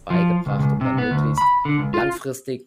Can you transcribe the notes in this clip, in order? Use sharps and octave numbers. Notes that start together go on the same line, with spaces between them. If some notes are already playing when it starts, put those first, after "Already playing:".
F3
C#2
C#2
C3
B3
D2
B5
D3
C#2
F4